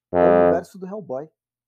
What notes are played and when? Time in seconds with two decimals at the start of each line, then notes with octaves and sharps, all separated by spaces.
0.14 F2